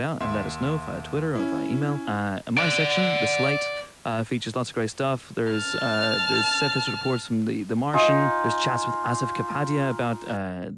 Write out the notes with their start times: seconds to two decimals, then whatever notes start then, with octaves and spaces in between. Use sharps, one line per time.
0.20 D#2 E5 C6
1.35 C#4 E4
2.58 D5 F#5
5.50 A5 F6
7.93 D#4 F4 G#5